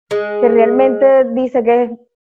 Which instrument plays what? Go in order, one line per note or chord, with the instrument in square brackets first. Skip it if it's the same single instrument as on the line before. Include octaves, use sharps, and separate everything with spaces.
[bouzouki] G#3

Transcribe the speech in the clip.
que realmente dice que es